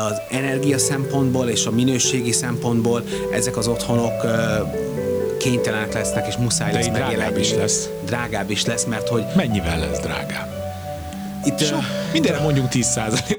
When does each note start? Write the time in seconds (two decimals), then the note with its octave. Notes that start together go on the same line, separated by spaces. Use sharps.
0.11 E5
0.19 D5
0.27 C#5
0.35 G3 G4 B4
0.50 E3
0.65 A2
0.75 B4
0.81 E3 A4 C#5
0.96 C#3
1.04 G4 B4
1.12 F#2
1.27 F#3
1.42 D3
1.58 G2
1.73 F#2 G4
1.89 G3 G4
2.04 C#3 F#4 A4
2.20 F#2
2.35 E3
2.50 C#3
2.66 F#2
2.81 G3
2.97 E3
3.12 A1 G4 B4
3.28 F#3
3.43 G2
3.58 A1 B4 D5
3.73 G3 C#5 E5
3.88 A2 D5 F#5
4.04 F#2 C#5 E5
4.20 F#3
4.27 D5 F#5
4.34 D3
4.50 D2 C#5 E5
4.66 G3
4.73 A4 C#5
4.82 D3
4.96 F#2 G4 B4
5.12 G3
5.20 F#4 A4
5.27 C#3
5.36 A4
5.42 E2 G4 B4
5.58 G3 A4 C#5
5.73 D3 A4 C#5
5.89 C#2 B4 D5
6.01 G3 E5
6.12 D5 F#5
6.20 C#3
6.36 G1
6.51 E3
6.66 F#2
6.74 F#5
6.81 A1 C#5 E5
6.97 F#3 B4 D5
7.08 B4
7.12 A2 A4 C#5
7.27 G3 G4 B4
7.43 E3
7.50 A4 C#5
7.58 G2
7.74 G1
7.89 E3
8.05 G2
8.20 B1
8.36 F#3
8.51 B2
8.66 B1 B4 D5
8.82 F#3
8.97 B2
9.04 D5
9.12 G3 C#5 E5
9.28 E3
9.43 F#2
9.51 F#5
9.58 D2 C#5 E5
9.70 F#3 A4 C#5
9.82 B4 D5
9.90 D3 C#5 E5
10.05 E2
10.20 G3
10.35 C#3
10.51 F#2 D5 F#5
10.66 F#3
10.82 D3
10.97 E2
11.13 G3
11.27 D3
11.43 C#2 C#5 E5
11.59 G3
11.74 C#3
11.89 G3 B4 D5
12.05 E3
12.20 G2
12.36 B1 D5 F#5
12.51 G3
12.66 B2
12.82 C#2 D5 F#5
12.97 G3
13.13 B2